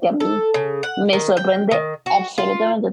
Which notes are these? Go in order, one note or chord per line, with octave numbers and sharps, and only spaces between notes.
A4
C#3
F#5
D#3
G5
D#3
F#4
F4